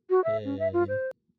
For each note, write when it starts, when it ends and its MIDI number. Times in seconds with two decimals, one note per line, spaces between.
0.10 0.23 66
0.24 0.37 76
0.45 0.58 61
0.59 0.68 76
0.73 0.83 65
0.88 1.08 72